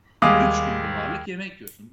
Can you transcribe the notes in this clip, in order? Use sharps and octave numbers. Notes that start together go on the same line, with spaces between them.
D#2 G3 G#3 F5 D6 D#6